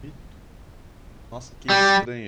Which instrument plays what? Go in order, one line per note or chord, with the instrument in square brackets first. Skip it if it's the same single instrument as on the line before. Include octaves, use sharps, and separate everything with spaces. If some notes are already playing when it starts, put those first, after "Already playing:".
[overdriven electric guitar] G3